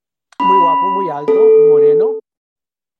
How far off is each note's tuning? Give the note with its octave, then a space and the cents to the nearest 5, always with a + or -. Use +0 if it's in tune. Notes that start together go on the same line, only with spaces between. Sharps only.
C#4 +0 B5 +0
C#4 -10 A4 +0